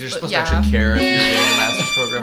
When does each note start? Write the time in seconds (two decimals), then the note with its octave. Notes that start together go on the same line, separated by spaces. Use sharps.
0.49 D2 G#3
0.96 C4 F#4 C#5
1.38 D#5 D6
1.78 D6